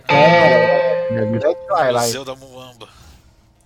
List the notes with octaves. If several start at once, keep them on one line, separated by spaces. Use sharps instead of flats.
C5 A5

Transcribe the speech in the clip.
que É, é, museu. grande highlight. Museu da Muamba.